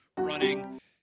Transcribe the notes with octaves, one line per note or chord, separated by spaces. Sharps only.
E2 F#3 F#4
C3 G3 G4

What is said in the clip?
running,